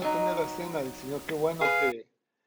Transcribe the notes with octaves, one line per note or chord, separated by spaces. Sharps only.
F#3 D#4
G#4 B4 F5